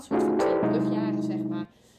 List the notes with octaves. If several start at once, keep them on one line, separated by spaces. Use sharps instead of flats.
A3 C#4 D#4 F4 F#4 G#4
E4 G4 A4 B4 C5 D5
C3 F#3 G#3 D#4 E4